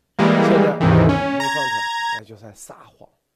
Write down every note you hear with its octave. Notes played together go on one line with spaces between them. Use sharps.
E3 G3 G#3 A#3
D#2 G#2 C3 D#3 E3
C#4
A#5 G#6